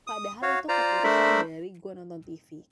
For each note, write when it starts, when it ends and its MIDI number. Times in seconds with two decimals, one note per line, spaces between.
0.07 0.32 87
0.42 0.59 66
0.42 0.59 73
0.42 0.59 77
0.69 1.03 65
0.69 1.03 72
0.69 1.03 74
0.69 1.03 82
1.04 1.41 57
1.04 1.41 62
1.04 1.41 70
1.04 1.41 72
1.04 1.41 76
1.04 1.41 83